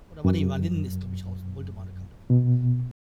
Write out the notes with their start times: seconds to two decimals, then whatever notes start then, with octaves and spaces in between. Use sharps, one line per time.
0.25 F#2
2.30 B2